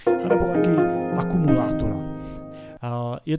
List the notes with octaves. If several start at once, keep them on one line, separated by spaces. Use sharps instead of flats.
C4 F4 A#4
F3
F4 A#4
F3
D#4 G#4
F3
C4 F4
C4
F3
C4
C3 D#4
D#3
D#3